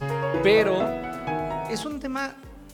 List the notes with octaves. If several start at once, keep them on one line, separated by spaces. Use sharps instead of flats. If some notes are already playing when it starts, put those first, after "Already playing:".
Already playing: C#3 G#4
A#4
C#5
E3 B4
D#5
B3 E5
F#5
D#3 G#5
A#5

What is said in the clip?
Pero es un tema